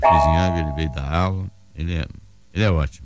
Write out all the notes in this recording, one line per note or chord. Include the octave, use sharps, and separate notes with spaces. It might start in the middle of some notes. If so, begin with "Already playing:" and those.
D#5 E5 G#5 A#5 C#6